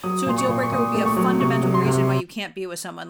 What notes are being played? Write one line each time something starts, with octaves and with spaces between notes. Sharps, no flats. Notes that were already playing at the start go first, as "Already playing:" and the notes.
F#3 D#6
A#2 C6
C#6
A#2
C#6
A#2 D#6
A3
C#6
F#3
C3 C#6
F#3
C6
C3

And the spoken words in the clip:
So a deal breaker would be a fundamental reason why you can't be with someone.